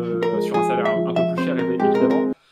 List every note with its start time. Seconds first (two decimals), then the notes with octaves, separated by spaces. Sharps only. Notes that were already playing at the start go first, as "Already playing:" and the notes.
Already playing: F3
0.12 F3
0.23 A#4
0.32 G#3
0.54 F3 G#4
0.75 G#3
0.85 E5
0.96 F3
1.16 F3 E5
1.37 C4 C5
1.58 C4 A#4
1.80 G#3 G4
1.95 A#4
2.00 C4
2.11 A#4